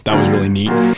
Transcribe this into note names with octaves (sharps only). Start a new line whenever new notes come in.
D#2 D3 F#3
A#2 F#3 A#3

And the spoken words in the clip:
that was really neat.